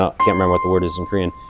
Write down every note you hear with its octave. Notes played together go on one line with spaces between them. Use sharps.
C6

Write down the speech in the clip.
don't, I can't remember what the word is in Korean.